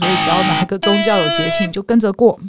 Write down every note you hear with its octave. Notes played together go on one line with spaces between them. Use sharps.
G#2 D#3
E4